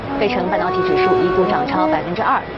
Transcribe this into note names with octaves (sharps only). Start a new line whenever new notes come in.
C#4
B3
D#4
G#4
F#4
F#3
G#3
B3
C#4
D#4